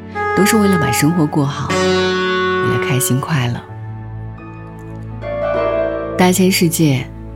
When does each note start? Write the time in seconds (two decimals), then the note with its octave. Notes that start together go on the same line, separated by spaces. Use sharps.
0.15 G#4
1.70 F#3
4.38 D#6
5.22 C#5 D5 F5
5.42 E5 F#5 G5 D6
5.54 E4 G4 A#4 C5 C#5 E5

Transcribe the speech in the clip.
都是为了把生活过好。为了开心快乐。大千世界，